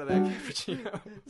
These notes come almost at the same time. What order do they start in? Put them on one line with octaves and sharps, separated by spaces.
F#4 G3 D4